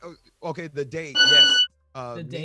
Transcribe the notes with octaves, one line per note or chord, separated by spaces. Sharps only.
F#6